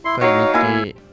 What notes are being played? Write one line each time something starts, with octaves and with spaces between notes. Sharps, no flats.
E4 C6
F#3 D#4 C#5 F5
A#3 E4 G#5